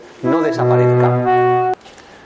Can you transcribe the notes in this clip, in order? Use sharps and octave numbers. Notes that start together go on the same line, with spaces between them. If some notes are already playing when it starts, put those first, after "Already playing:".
E4
B2
F#4